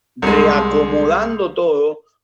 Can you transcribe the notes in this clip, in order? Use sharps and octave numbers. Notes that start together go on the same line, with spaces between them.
C2 G#3